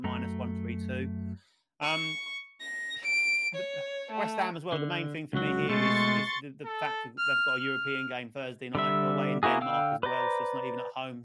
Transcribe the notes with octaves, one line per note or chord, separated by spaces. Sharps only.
F#2 A3 A#5
C#6
A#6
D7
C#5
A3
D3
C#2 F#3 F#4
B2 G#3 A3 C6 C#6 A6
A4
F6
F6
D3 G3 E5
A#3 E4 F#4 G#4
D3 F5 G5 E6
B4 C5 D5 A#5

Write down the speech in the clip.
minus one three two. Um, the, West Ham as well. The main thing for me here is is the, the fact that they've got a European game Thursday night away in Denmark as well, so it's not even at home.